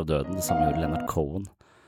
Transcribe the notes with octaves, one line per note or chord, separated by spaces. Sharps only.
D#3 D#5
B3
F5
D#3
B3